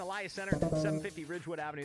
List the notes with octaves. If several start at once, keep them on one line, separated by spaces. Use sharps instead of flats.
D3
E3
D#3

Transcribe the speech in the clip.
Elias Center, 750 Ridgewood Avenue.